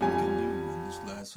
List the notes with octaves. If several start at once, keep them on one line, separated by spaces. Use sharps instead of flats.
F2 G3 G#5